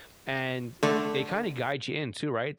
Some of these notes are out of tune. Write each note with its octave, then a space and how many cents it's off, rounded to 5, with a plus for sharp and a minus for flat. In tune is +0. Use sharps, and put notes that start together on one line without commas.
D3 +0 A3 -15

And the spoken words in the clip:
and they kind of guide you in too, right?